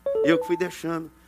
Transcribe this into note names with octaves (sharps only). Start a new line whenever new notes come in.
C#5
A4
C#5
B4
A5